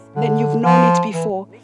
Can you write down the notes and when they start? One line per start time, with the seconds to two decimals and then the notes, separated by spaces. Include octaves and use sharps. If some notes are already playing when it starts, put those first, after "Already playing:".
0.16 D3
0.64 F3
1.13 E3